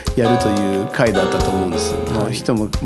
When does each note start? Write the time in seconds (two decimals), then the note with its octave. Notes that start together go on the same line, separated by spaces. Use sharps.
0.24 A#1 B3 C#5 D6
1.14 C2 G2 A#3 B3 F#5
1.72 A2 C#3